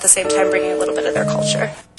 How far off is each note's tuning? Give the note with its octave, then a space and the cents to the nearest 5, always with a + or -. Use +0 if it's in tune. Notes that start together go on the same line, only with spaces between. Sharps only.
D#4 +0 A4 +25 D5 +0
D3 +0 G#3 +0 D#5 +0